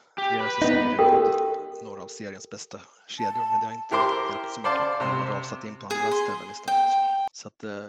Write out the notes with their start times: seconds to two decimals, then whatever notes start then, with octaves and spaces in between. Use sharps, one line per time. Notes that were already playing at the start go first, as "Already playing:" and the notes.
0.18 G4
0.40 B4
0.62 B3 D#4
0.99 F#4 G4 A4 A#4 G5
3.19 A5
3.91 E4 G4 A#4 C5 C6 D6
4.64 C5 D5 F5 A5 D6
5.00 C3 C5
5.91 G#4
6.11 C6
6.68 G5